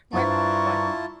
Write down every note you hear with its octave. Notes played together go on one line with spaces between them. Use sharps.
G2 D4 E4 F4 C5 A5 A#5 C#6